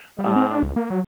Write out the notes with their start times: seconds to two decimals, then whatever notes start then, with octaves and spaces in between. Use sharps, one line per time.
0.19 G3
0.36 C4
0.51 D4
0.63 C#2
0.76 A#3
0.90 F#3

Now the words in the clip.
um,